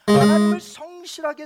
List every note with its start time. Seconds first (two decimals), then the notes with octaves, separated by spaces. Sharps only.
0.08 G#3
0.14 C#3
0.21 G#3